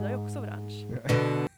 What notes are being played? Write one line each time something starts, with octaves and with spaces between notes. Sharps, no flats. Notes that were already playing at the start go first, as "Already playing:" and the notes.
Already playing: G#2
B2 D3